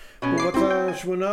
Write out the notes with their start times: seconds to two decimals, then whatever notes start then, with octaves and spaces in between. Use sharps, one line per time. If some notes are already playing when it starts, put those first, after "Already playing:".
0.22 B2 C#4
0.38 D6 C7
0.54 G#1 C4 E4
0.71 G5
0.88 G#5